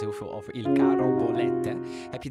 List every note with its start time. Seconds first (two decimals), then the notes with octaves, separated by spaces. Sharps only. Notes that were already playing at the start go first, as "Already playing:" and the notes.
Already playing: G#4
0.65 C#3 F4
0.82 F#4
0.99 C3 D#4
1.18 F4
1.35 C3 F4